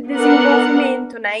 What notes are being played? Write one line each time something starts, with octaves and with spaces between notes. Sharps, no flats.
B3 D4 A#4 F#5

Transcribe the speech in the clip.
desenvolvimento, né?